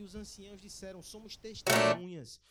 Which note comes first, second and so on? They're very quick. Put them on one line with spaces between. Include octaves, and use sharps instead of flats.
F#3 A3 A#2 D4